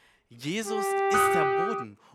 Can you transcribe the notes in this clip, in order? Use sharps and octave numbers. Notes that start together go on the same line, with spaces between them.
G4
D#6 F#6 C#7